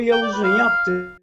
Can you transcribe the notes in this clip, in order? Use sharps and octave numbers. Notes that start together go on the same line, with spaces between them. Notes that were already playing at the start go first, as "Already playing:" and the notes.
G5
D5
B4
F5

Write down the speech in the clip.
Yavuz'un yaptığı